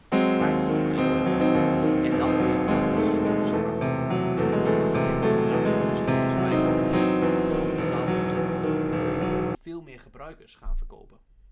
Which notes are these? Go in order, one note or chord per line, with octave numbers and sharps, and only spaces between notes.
F#3 G#3 C4
D#2
D#3
E1 C4 D#4
F#3
C4 D#4
D#2
D#3
E1
C4 D#4
F#3
D#2 G#3 C4
D#3 A3
E1 G#3
E2 A3
C3
F#3
E2 A3
G#3
E2 A3
C3
F#3 A3
E2
G#3
E2
C3
F#3
C4 D#4
E2
F#3 C4 D#4
E2
D#3
E1
F#3
E2
D#3
E1
F#3